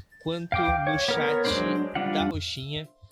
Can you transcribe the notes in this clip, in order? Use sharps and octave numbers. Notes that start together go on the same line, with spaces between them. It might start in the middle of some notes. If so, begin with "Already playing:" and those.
F5 G5 D6
C#5
B3 A#4 C#5
F#3 G#3 D4 B4 C5
G3 D4 F4 F#5